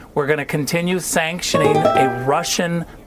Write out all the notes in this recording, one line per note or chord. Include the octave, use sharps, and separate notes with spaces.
C#5
G#4
G4
E5
G4